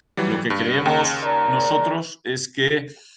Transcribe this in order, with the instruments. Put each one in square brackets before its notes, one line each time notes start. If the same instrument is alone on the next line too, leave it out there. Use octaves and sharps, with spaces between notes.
[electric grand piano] E3 F#3 G3
G2
D#2 C#3
[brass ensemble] A#4 D5 A#5